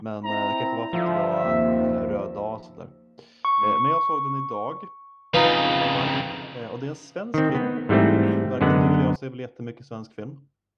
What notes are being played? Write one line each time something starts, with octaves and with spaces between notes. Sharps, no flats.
C4 E4 A#5
D3 F3 F4 E5
D#2 C3
C#6
F2 C#3 D#4 F4 B4
D#3 C4
B3
G#2 E3 G3 A3 C4
F#2 D3 G#3 B3 F#5